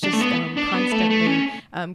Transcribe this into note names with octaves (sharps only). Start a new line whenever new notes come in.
D4
A3
B3
D4
B3
A3
A3
C#4